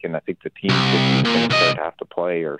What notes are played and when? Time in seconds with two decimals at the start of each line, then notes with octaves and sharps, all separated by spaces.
0.69 C2
1.25 A#2
1.50 C2 D#5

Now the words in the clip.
And I think the teams that he's going to start to have to play are